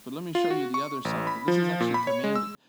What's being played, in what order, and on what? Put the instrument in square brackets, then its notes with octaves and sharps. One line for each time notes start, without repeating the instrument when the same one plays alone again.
[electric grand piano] F4
F#4
C#6
A1
B5
F3
A#2
B5
C#5
G#3
E6